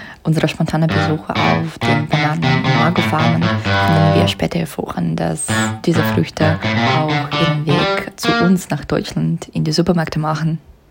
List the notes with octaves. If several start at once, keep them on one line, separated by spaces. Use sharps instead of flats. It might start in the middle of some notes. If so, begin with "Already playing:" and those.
G2
A2
A#2
D3
C3
C3
A#2
A2
A#2
A2
G2
A2
A2
G2
A2
A#2
C3
D3
D3
F3
G3
A#3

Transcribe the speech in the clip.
unsere spontane Besuche auf den Bananen- und Mangofarmen, von denen wir später erfuhren, dass diese Früchte auch ihren Weg zu uns nach Deutschland in die Supermärkte machen.